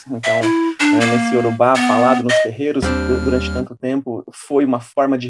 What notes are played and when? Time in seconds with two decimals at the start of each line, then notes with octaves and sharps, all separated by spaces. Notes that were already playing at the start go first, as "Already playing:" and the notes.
0.24 E5
0.42 E4
0.80 D4
1.01 A#3
1.75 B3
2.29 D#5
2.82 D#2 G3 C4 D4 F6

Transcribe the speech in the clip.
então, né, nesse Yorubá falado nos terreiros, e que durante tanto tempo foi uma forma de